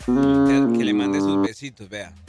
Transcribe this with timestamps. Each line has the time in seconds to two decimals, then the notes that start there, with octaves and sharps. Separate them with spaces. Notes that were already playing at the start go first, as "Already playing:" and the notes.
0.08 B2
0.16 C#3
0.67 A#2
0.83 G#2
1.00 G2